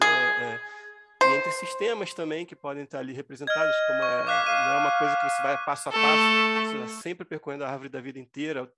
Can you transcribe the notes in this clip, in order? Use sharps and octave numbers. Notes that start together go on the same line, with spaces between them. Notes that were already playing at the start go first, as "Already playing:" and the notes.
G#4
C5
D#5 F6 G#6
C#6
F5 D6 F#6 B6
F5 D#7
A3 A4